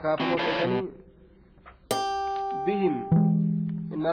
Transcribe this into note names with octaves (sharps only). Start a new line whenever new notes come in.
C4 F#4
D4 E4 F4 A4 C5 C#5
B2
G4
E3 G#3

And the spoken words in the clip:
kaafamoo ta'e sanii bihim inna